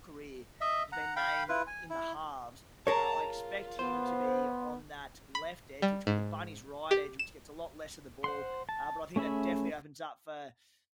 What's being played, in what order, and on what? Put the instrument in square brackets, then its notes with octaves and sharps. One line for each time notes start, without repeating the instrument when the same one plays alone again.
[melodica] D#5 E5
F#5 A#5
F5 G5 B5
E4 F4 B4
G#5
E4
[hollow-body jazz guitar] G#4 A#4 C#5 [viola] A5 A#5
[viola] F4
[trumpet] B3 [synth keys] C5
[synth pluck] B5
G3
G#2
G4
E7
[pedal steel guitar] C5 F#5 C6
A5
A3 C#4 G#4 E5 B5